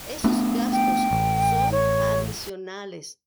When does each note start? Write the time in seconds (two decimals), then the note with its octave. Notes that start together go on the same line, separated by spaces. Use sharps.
0.24 A3 B3 D4
0.72 G5
1.11 A1
1.72 C#5